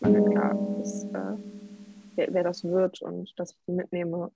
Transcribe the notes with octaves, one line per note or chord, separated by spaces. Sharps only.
G3 G#3 B3 D#4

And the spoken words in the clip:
lange klar, dass, äh, wer, wer, das wird und dass ich die mitnehme.